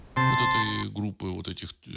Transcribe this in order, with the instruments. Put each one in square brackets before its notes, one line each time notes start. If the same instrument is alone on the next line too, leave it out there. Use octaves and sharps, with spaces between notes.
[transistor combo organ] C3 A5 C6